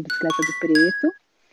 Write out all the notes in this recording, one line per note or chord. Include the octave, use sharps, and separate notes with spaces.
F#6
C#6
B6
G#6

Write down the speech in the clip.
bicicleta do preto.